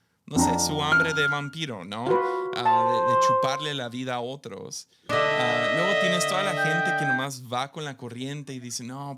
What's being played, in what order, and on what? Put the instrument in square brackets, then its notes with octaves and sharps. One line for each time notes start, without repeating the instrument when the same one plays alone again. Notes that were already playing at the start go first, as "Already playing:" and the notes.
[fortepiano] F2 D4 A#5
[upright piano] F6
[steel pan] F4 F#4 B4
[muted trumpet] C5 [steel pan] A5
[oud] D3 D4 [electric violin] D#5 E5
[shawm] G5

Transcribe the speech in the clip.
no sé, su hambre de vampiro, ¿no? Ah, de, de chuparle la vida a otros. Ah, luego tienes toda la gente que nomás va con la corriente y dice, no,